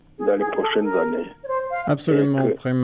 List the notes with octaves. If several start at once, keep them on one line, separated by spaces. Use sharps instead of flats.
G#4
G#4
A4
A#4
C#5
C5
F5